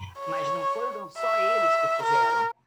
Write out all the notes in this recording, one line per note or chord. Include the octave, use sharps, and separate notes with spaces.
C#5
E5
A#4